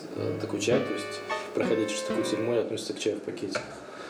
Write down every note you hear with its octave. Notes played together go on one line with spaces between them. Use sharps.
G#2 C#5
C#3 A3 B3 F#4 G#4 D5
D#5 A5 C#6
F#3 B3 A4 C5
B2 G3 A3 F#4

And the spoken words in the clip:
э, такой чай, то есть проходя через такую церемонию, относится к чаю в пакетиках?